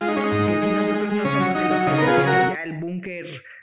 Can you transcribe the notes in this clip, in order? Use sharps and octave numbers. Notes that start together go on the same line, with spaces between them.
G#3 F4
D#4
G#3 C#4
D#4
G#2
G#3
G#3
G#3
G#3
G#3
C#3 C#4
F#3
F#3 D#4
F#3
C#3 D#4
B3 A#4
F4 G#4
C#3
F#4 A#4
F#3